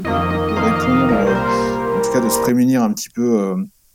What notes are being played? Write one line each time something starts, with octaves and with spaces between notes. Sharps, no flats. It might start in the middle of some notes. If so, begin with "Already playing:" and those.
F2 D#3 A#3 D#5
D#5
D#5
F2 D#3 A#3 F5
D#5
F5
C2 A#2 G3 A#3 A#4
C5
A#4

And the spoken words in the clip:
de, de répondre, en tout cas de se prémunir un petit peu